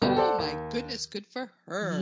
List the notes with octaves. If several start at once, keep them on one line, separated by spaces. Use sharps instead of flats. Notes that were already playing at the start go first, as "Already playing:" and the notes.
D2 B2 G3 B3
A4 C5 D5 F#5
D#2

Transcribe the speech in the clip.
Oh my goodness. Good for her.